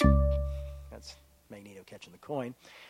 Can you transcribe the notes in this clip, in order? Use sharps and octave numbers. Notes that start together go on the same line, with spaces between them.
C#2 D5